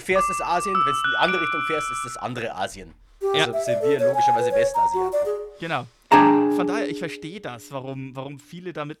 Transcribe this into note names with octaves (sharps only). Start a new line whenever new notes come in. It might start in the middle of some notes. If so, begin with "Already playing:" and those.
D6
E6
F#6
D7
G4
E5
D5
A4
C#5
G#5
B4
C#5
A#5
F#4
D5
G#4
D4 G#4 G5 A5 A#5